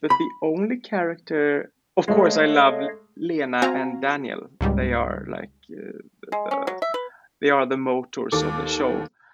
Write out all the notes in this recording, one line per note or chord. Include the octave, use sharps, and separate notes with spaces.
B5
G#3 A3 C#5 D#5 F5
C4 F#4 F5 G#5 A#5
C#2 G#2 G3
G#3
C#4
F#3
E5
B4
D#2 A4 D6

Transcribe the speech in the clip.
but the only character, of course, I love Lena and Daniel. They are like uh, the, the they are the motors of the show.